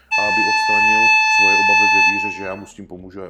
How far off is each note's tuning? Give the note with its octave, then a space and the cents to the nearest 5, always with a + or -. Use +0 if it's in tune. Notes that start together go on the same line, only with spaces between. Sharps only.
A5 -15